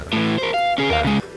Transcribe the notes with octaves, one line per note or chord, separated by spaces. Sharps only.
A2 E3
A#4 C5
F5
C#4 G#4
A#4 F5
C#3 G#3